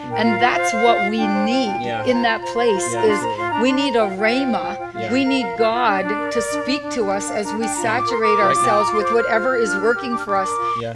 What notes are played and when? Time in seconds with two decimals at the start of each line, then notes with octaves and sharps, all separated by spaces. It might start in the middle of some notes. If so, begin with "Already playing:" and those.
Already playing: D4
0.08 A#4 G5
0.23 F4 F5
0.40 F4
0.54 C5
0.71 C5
0.86 F4
1.02 F4
1.17 D4 G5
1.33 C5
1.48 F4
1.65 D4
1.80 D4
1.95 C5
2.11 F4 A#5
2.26 F4 C6
2.40 C5 A#5
2.53 C6
2.59 C5
2.67 A#5
2.74 F4
2.81 C6
2.90 F4 A#5
3.06 D4 C6
3.21 C5 A#5
3.36 F4 C6
3.50 D4 A#5
3.65 D4 C6
3.78 A#5
3.84 C5
3.99 F4 G5
4.08 F5
4.15 F4 G5
4.30 C5
4.46 C5
4.62 F4
4.78 F4
4.93 F4 F5
5.09 F4
5.24 A#4
5.40 A#4
5.57 F4
5.72 F4
5.87 D4 D5
6.02 D4
6.18 A#4
6.34 A#4
6.50 D4
6.65 D4
6.81 D4
6.98 D4
7.13 A#4
7.28 A#4 F5
7.44 D4 A#5
7.59 D4 G5
7.75 F4 A#5
7.87 F4 C6
7.98 D6
8.07 A#4 C6
8.22 A#4 D6
8.38 F4
8.54 F4
8.65 F4 G5
8.79 A#5
8.85 F4
8.91 C6
9.01 C5 D6
9.16 C5 F6
9.32 F4
9.48 F4
9.63 D4
9.79 A#4
9.94 G4
10.10 D4 D6
10.18 F6
10.25 D4 D6
10.42 A#4
10.57 F4